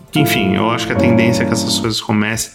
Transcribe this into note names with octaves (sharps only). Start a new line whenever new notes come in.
A2 F3 A3 E4 F5
G2 E3 A#3 C#4 C#5